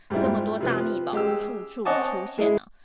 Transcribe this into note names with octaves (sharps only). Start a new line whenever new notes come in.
G#2 G3 C4 E4 F4
C3 F3 B4
G#3 G4 E6
C4 C#5 D#5 F#5 G#5 A5
G#3 E4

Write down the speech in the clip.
这么多大秘宝处处出现呢。